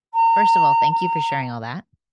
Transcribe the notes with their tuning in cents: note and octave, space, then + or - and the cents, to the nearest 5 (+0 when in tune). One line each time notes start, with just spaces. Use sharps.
A#5 -30
A#5 -30